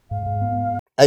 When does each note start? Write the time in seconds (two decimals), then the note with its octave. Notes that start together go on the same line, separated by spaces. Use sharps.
0.10 G#2 F5
0.26 G#2
0.41 B3